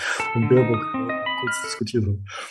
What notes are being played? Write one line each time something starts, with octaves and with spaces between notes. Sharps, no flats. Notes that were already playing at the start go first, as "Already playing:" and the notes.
A4
D3
D#4
D#6
C4
D#5
B5
F6
A4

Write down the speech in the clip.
und Baerbock äh, kurz diskutiert haben.